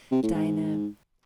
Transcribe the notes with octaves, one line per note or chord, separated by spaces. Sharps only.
C3
A2
G#2